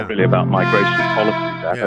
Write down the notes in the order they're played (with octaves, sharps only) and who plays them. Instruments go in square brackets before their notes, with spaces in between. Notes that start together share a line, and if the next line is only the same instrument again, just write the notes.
[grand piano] C3 F3 A3
[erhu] F4
E4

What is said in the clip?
not really about migration policy. That yeah.